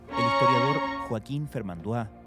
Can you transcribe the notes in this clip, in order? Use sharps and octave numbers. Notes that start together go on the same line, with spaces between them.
C#4 C#5 A#5 C#6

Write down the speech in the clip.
El historiador Joaquín Fermandois